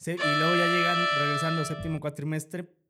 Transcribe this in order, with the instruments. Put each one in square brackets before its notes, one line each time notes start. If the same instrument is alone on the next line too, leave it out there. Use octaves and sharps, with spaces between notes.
[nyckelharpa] D5 E5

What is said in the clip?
y luego ya llegan regresando séptimo cuatrimestre.